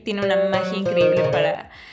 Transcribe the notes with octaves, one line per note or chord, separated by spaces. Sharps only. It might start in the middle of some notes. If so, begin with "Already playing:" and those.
G3
F#3
F3
D#3
D#3
C#3
D3